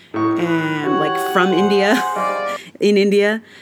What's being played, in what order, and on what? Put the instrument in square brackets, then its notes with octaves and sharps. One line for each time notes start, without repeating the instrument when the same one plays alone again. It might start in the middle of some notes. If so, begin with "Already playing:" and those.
[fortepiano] A2 C#6 [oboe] D#4
[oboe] B4
[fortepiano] E3 F#4 [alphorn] G4 [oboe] C#5 [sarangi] F#5
[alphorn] G#4 [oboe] C5
[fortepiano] G3 D#5 [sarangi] D5 [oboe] F5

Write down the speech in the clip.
and like from India, in India.